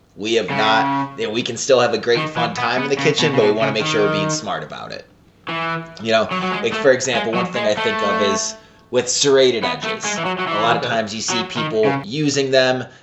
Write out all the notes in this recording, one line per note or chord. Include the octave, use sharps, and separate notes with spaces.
C#3
D#3
E3
B3
B3
C#3
B2
C#3
B2
C#3
D#3
E3
F#3
F#3
G#3
A3
G#3
F#3
G#3
A3
B3
A3
G#3
E3
F#3
F#3
E3
F#3
D#3
C#3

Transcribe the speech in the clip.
We have not. You know, we can still have a great fun time in the kitchen, but we want to make sure we're being smart about it. You know, like for example, one thing I think of is with serrated edges. A lot okay. of times you see people using them